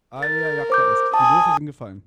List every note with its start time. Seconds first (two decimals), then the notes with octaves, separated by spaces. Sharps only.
0.23 A#4 A6
0.70 C5 D6 G6
1.14 G#5 A5 D#6